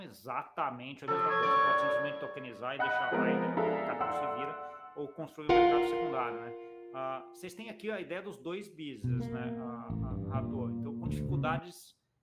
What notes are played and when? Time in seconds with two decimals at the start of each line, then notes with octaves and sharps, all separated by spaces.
1.08 C3 F3 F#3 A4
1.30 C#5
1.43 F#2 A2 D5
2.79 D#5 F#5 B5 F#6
3.11 F3 G#3 B3 C4 A#4
3.57 G#4 A4 D5 E5 F5 A#5
4.01 D5 F#5 C6 E6
5.49 F4 A#4 F5 F#5
9.04 B2
9.20 A#3
9.90 A1
10.10 G2
10.34 A#2
11.05 D2
11.29 C#3
11.44 B3